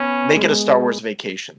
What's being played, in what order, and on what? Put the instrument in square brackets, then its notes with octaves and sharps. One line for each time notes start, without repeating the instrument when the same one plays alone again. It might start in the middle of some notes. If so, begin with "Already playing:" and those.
Already playing: [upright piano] B3 [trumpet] C#4
[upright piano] G#3